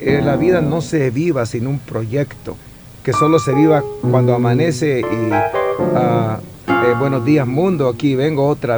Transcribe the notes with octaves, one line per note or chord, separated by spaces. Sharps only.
A#1 E2 A2
D6
G#4
B2
F4 A4 D5 C6
A#4 E5 G5 G#5
G4 B4 C#5 D#5 C6 D6
D3 F3 F#3 A3 D4
A#2 C#4 F5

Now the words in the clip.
eh, la vida no se viva sin un proyecto, que solo se viva cuando amanece y uh, eh, buenos días mundo, aquí vengo otra